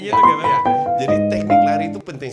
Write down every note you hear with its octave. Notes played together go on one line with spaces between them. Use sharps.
B5
B3 C6
B5
B3 G5
F5
G#2 D#5
D4 F5